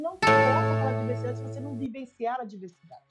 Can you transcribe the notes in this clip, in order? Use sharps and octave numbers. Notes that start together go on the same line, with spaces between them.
A2 A4